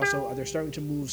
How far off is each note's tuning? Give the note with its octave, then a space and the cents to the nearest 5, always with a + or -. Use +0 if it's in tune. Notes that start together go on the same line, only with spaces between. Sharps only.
G4 +35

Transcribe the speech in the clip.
also uh, they're starting to move